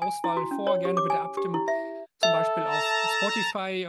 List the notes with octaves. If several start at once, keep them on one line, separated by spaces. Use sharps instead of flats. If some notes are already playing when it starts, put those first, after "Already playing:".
G#5
E4
F#4
C#4
C#5
G4
D6
G#5
G4
E4
E5
A4 E5
A5 A#5